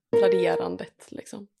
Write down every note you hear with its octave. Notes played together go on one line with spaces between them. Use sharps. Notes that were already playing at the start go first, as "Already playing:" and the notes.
A#4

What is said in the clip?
traderandet liksom.